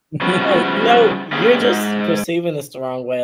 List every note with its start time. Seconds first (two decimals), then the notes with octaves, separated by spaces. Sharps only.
0.21 C#3 F3 G3 B3 F#4
1.33 A#3 B3 C#4 G4 G#4
1.60 G#2